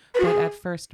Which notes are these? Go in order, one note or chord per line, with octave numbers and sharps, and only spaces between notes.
B4
F#4
G#4